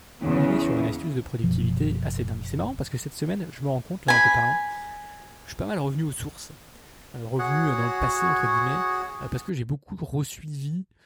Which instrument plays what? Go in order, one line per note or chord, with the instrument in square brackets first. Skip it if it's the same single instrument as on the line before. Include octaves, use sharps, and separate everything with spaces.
[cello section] E2 C#3
[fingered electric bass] F#1 B2 F3
[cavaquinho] G#5 B5
[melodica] F#4 G#4 C#5 F#5